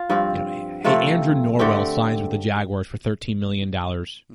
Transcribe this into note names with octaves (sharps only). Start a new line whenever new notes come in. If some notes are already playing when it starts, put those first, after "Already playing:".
Already playing: F4 F5
G2 F3 C4
C3 F3 A3 C4
D3 A3 C4 G4 G5